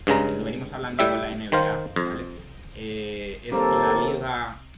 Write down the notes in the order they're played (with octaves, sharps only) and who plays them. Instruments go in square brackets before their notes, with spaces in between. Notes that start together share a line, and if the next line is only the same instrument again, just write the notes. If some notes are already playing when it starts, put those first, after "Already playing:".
[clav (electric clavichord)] G2 C#3 G#3 A#5
A2 G3 E5
D#3 C5 F5
F2
[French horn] D#2 [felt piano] G3 C4 [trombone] A#3 [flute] A4